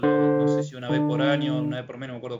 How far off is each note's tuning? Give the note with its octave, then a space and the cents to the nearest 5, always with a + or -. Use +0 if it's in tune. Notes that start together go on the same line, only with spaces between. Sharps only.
D3 +0 C5 +0
D3 +40 D4 +20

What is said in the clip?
los, no sé si una vez por año, una vez por menos, no me acuerdo